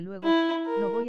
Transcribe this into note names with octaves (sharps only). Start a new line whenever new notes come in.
E4
A#4